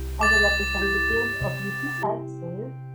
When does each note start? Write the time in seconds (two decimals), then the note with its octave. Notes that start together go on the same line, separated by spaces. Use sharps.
0.21 D6 A6